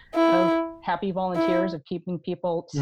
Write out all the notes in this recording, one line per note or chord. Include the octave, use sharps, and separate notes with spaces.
E4
E4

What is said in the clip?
of happy volunteers, of keeping people mm-hmm.